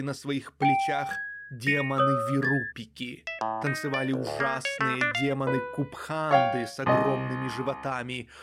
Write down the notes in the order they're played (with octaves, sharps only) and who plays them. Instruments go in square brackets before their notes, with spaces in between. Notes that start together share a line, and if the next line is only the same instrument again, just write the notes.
[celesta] G5 D7
G#6
A#6 C#7 D#7 F7
C#5 D#6 E6
G#6 A6
[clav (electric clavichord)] E5
A2
D#4
D5
A1
D2
A#3
C#5
A3
D4
F5
[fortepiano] B4
C#5 F5 G5
C2 D#5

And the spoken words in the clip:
на своих плечах демоны-вирупики. Танцевали ужасные демоны-кубханды с огромными животами.